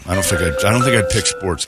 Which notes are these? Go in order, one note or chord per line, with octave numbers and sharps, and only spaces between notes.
D5 A6
C5 F6
G6
B4
C5
F6
C5 E6
B4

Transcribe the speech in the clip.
I don't think I'd. I don't think I'd pick sports.